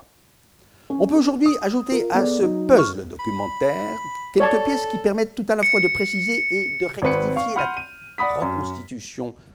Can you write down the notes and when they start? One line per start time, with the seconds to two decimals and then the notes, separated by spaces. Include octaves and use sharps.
0.90 C#4
1.46 D#6
1.91 F4 A#4
2.14 B3 G#4 A4 D5
2.41 F#3 D#4
2.78 C#6 F6
3.19 B5
4.40 A4 C#5 D5 A5
5.63 C#7
7.02 G#1 C4 B4 C#7
7.36 F5 C#6
7.56 F#5 B5 C6 F6 G6 D#7
7.77 D#7
8.18 D5 F#5 B5 D#6 B6
8.42 F#2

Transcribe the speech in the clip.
On peut aujourd'hui ajouter à ce puzzle documentaire quelques pièces qui permettent tout à la fois de préciser et de rectifier la reconstitution